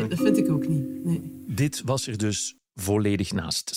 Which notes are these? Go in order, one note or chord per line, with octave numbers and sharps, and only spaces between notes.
C4 D4 D#4 F4 C5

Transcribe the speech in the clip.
Nee, dat vind ik ook niet. Nee. Dit was er dus volledig naast.